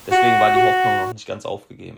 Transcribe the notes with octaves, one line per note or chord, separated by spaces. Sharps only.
F#4
F#4